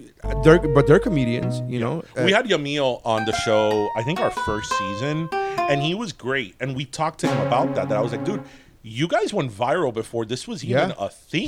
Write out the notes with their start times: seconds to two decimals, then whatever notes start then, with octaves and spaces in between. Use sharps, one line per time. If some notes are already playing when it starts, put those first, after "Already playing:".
0.24 G1 A3
0.63 A#4
1.05 D#4
1.42 B2
3.17 G5
3.33 F5
3.71 A#5
4.16 F#4
4.37 B4
4.71 C5
5.32 G4
5.58 F4
7.24 C#3 C4 C#4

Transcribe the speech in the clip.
they're but they're comedians, you know. we Uh, had Yamil on the show, I think our first season, and he was great. And we talked to him about that. That I was like, dude, you guys went viral before this was even a thing.